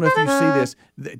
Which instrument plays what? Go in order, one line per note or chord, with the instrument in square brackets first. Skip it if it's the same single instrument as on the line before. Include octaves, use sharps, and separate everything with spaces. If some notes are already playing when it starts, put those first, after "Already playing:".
[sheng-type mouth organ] C5
A4
C#4